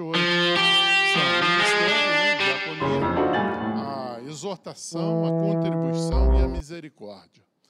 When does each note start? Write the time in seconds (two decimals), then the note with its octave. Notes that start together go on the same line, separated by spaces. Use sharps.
0.15 F3
0.57 G4
1.16 F3
1.42 F3
1.59 G#3
1.88 D4
2.40 G3
2.80 F#1 A#2 C#3 C6
3.02 F2 F3
3.16 D4 D#4 F4 F#4 A4 C5
3.33 G2 A#2 A3 G#5 A6 F#7
3.61 A2
4.94 E3
6.12 A#1 C3